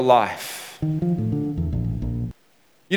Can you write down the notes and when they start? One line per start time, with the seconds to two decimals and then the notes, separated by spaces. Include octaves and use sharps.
0.82 D#3
1.02 F3
1.18 A2
1.32 D3
1.57 E2
1.73 A#1
1.84 A1
2.02 A#1